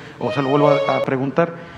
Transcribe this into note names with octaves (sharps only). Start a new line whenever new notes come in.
D#5
C#5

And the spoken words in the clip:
o se lo vuelvo a, preguntar,